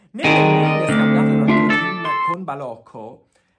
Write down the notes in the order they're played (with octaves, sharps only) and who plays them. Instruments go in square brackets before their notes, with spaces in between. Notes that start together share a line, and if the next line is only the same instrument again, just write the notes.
[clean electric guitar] D3 D#3 [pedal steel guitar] C4 G#4 G#5
[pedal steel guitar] A#4 D5 D#5
[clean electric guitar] D2 [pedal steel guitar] D3 C4 D6
[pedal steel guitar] D4 F4 E5
[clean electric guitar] A4 [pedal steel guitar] D6
[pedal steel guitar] C6